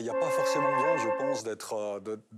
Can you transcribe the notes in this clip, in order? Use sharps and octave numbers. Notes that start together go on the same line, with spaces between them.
C#4 C5 A5